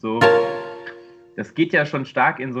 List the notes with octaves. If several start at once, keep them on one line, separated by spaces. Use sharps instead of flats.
F4 A#4 C#5 A5